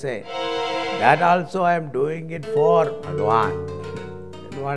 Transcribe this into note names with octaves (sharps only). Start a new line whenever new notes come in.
E4 A#4 C5 F5 F#5
A3
A#5
D4
D3
F#5
F4
F#2
C5
A#4
F#3
D#4
G3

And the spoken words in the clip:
say, that also I am doing it for Bhagavan. Then what